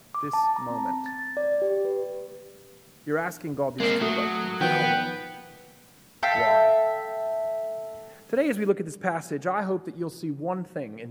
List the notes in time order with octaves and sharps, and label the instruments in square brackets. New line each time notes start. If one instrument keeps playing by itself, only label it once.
[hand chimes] D6
A5
A#5
C4
A6
D5
G4
B4
[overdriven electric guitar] G#3 C4 [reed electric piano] A#3 [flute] A#4
[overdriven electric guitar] F#3 [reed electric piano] A3 [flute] D#6
[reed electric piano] D#3 F3 [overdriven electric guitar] B3 [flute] B4 [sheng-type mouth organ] G5
[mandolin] A4 E5 F5 G5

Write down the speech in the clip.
this moment. You're asking God these two questions How long? Why? Today, as we look at this passage, I hope that you'll see one thing in